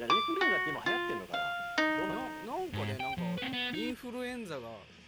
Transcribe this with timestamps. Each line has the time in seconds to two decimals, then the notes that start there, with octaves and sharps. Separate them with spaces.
0.10 D6
0.41 F#4
0.86 F4
1.34 F5
1.78 D#4
2.73 G#2
3.00 G5
3.18 F3
3.38 C4 B4
3.53 B3
3.74 D#4